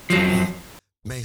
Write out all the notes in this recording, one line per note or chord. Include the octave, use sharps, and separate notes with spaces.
F2 F3 F#3